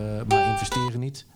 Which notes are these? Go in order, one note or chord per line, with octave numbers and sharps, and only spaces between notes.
G4
B4